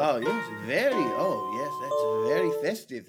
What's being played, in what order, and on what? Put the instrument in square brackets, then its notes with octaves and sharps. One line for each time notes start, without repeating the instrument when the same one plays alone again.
[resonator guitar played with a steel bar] F3 A#4 [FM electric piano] A#6
[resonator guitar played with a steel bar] D#4 F#4 C5 [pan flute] C6
[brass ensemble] A4 [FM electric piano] D5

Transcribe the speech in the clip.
Oh yes, very. Oh yes, that's very festive.